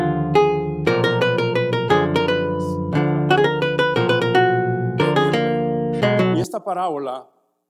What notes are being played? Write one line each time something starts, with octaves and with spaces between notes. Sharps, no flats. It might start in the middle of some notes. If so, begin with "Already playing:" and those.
Already playing: D#2 D3 F3 F4
G#4
B1 A#2 F3 A#4
A#4
B4
A#4
B4
A#4
F#2 D3 F3 G#4
A#4
B4
D2 D3 F3
F#4
G#4
A#4
B4
B4
B1 A#2 F3 A#4
B4
A#4
F#4
D2 D3 F3 A#4
G#4
A#3
B1 B2 G#3
F#3